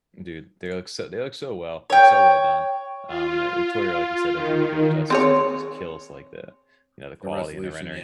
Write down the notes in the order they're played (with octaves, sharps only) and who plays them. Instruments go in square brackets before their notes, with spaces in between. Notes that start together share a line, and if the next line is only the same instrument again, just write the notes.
[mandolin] C#5 G5
[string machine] F4
D#3
[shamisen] C4 G#4 C#5